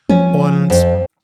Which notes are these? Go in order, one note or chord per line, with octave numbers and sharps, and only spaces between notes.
F3 C#4
F2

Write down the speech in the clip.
Und